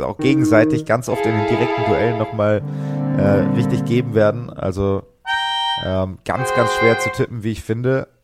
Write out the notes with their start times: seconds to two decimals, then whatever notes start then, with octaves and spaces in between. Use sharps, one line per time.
0.19 D#3
1.10 E4 G#4 A4 F5
2.57 A#2 D3 G3 A#3 C4
5.27 G5 A#5
6.37 F#4 G#4 C5 G5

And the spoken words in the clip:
auch gegenseitig ganz oft in den direkten Duellen nochmal äh, richtig geben werden. Also ähm, ganz, ganz schwer zu tippen, wie ich finde.